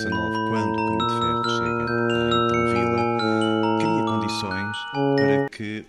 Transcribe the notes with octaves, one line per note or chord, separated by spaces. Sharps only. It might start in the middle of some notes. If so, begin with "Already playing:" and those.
Already playing: A2 G6
B5
B5
A#5
A#5
A#2 E6
E6
A#2 F6
D#7
A#2 G6
F7
E6
C#7
G#5
G#5
A2 F6
F#7
A#5
A#5
D6
D#7
F#6
F#7
C#3 G#5
A#6